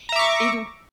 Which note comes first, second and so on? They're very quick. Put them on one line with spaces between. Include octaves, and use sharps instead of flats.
A#5 E5 D6 C#6